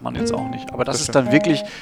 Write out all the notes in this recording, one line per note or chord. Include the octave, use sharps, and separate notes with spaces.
A#3
C4
G#3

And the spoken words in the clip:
man jetzt auch nicht. Aber das, Das ist dann wirklich